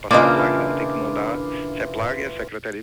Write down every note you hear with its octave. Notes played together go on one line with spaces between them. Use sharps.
C#3 E3 A#3 D4 F4 D#5 D6